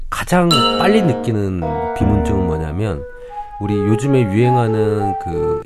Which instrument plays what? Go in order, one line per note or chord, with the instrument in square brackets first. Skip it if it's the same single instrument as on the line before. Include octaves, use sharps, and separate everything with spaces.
[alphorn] G#2 [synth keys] A#3 [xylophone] E6 F7 F#7
[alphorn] A#3 [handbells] B4 E5 F#5
[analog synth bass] D2 [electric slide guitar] A#3 C4 D5 [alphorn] A#4
[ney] B4
G#5
G#4
C#4
G#5
A4
G5
A4